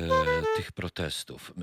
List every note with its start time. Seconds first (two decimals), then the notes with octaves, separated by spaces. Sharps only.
0.09 C5
0.25 B4
0.42 A4